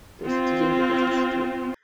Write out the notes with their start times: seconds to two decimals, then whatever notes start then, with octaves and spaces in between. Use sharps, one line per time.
0.22 C4 F4